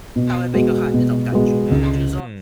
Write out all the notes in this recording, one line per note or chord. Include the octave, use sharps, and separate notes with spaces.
B2
G#3 B3 F#4
B2
G#3 B3 F#4
C#2